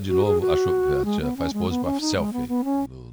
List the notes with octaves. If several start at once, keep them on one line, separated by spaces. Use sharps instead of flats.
F#4
G#4
F#4
G#3
B3
C#4
G#3
B3
C#4
D#4
G#3
B3
B3
C#4